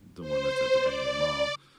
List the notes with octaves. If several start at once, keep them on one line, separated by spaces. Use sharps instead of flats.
C5
D5